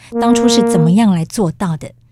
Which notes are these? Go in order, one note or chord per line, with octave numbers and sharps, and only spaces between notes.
A#3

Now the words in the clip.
当初是怎么样来做到的？